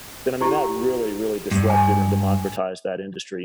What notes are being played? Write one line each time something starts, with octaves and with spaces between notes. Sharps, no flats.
E4 G4
G2
G#5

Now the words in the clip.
then I mean that really really disrupted and democratized that industry.